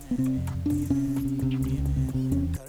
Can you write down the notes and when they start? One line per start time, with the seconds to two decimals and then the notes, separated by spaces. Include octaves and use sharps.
0.11 B3
0.18 C3 C4
0.37 F2
0.55 F2
0.66 D4
0.71 C3
0.90 C3 C#4
1.07 C3
1.25 C3
1.42 C3
1.61 C#2
1.78 C#2
1.96 C3
2.14 C3
2.31 E2 C#4